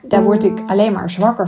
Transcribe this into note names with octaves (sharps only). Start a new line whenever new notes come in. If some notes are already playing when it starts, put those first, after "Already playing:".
A3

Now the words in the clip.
daar word ik alleen maar zwakker